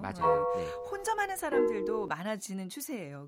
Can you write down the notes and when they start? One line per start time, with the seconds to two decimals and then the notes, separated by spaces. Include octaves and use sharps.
0.21 G#4 B4 F5 A#5 C#6
1.52 D#4 F#4 A#4